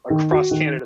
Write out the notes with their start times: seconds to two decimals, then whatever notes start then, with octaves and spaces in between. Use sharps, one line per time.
0.10 D#3
0.31 F#4
0.51 D#3